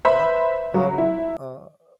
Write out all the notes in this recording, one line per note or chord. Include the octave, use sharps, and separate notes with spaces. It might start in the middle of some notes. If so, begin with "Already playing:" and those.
B4 C5 E5 B5
F#3
E4